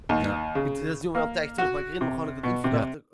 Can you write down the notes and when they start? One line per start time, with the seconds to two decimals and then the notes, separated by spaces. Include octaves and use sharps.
0.09 D#2
0.55 C#3
1.15 A#3
1.58 F#4
2.01 C3
2.43 B2
2.64 C3